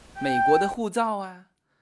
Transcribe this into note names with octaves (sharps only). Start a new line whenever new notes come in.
G5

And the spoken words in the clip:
美国的护照啊，